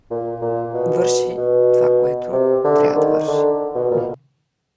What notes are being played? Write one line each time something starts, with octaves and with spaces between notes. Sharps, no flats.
A#2
A#2
B2
B2
C3
D3
D#3
D3
B2
A#2